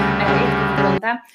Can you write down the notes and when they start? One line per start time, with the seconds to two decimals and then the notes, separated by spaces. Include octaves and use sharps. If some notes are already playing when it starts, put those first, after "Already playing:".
Already playing: D2 C#3 G3
0.26 D2 C#3 G3
0.78 C#3 G3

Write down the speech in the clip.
e, jak to wygląda.